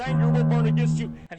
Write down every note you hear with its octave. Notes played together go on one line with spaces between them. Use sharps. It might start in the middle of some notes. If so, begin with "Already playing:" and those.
D#2